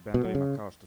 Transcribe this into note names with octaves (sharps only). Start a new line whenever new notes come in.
B2
F#3
C#3